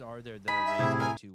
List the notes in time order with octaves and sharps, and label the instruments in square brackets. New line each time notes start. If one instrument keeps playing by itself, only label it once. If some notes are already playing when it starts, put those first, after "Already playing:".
[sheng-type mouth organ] D#4 G#5 [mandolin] B5 [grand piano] B6
[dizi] E5
[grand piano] A2 C3 [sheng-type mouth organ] E4 G#4
[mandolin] A#4 [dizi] G#5